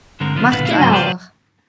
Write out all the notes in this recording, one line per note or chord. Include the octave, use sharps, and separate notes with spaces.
G2 D3 G#3 C4 A#4
C#3 F3 B3 D4
A#2 D3 E4 B4 F5 F#5
A3 A#3 C4 F5
G#2 C#3 C#4 C5 D5 C6
F4 B4 C5 D5 F5 G5